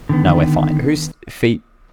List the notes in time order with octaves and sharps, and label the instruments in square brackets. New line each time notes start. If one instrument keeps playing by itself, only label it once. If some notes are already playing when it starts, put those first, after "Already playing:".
[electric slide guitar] D3 D#3 B3